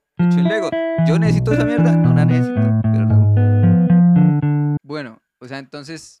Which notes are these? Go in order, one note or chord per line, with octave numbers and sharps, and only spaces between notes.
F3
E4
E4
E3
B1
D4
E3
B2
B3
A2
A2
G#2
B3
F3
F3
D3
D3